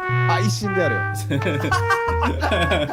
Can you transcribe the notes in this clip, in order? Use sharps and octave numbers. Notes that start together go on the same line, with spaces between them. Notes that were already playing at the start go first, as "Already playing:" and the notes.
Already playing: F#4
B2
A#2
A#2
A2 G4
G#2
A4
G2 A#4
E2
C#5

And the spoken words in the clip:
配信でやれよ。